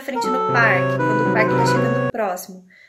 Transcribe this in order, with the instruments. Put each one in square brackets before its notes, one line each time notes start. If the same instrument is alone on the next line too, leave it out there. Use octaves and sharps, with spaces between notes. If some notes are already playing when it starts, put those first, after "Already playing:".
[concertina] A#4
[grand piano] F#3 [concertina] A4
[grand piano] C3
[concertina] C#5
[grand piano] C3
[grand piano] D#3 [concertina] B4
[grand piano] F#3
[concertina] C5
[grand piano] C3 [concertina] B4
[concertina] A#4
B4
[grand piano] B3 [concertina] C#5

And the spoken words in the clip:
frente no parque, quando o parque está chegando próximo.